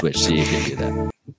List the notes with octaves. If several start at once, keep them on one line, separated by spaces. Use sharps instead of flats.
E2 D3 A3 E4 A4
E2 D3 A3 E4 A4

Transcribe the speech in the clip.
switch, so you can do that.